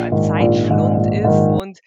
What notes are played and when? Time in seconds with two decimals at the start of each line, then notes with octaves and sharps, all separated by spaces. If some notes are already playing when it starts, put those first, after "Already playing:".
Already playing: A#1
0.12 G#2 D#3
0.40 A#1
0.68 G#2 D#3
0.97 A#1
1.25 G#2 D#3